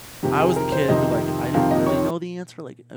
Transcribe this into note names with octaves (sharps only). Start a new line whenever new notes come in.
F2 C3 D#3 G4
G#4
A#4
C5
F2 C3 D#3 D#5
F2 C3 D#3 F5
D#5
C#5